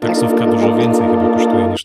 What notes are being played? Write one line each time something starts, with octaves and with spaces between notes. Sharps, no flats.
A#3 D4 D#4 F4 A4